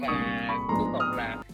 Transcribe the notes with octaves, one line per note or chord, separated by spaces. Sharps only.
C2 A#2 G3 A#3 D4 C#6 D#6
B5 C#6
G#2 F3 G#3 B3 D4 A#5 C6
D#6 F6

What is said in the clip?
và cuối cùng là